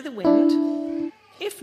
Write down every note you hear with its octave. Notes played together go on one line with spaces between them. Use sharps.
D4 E4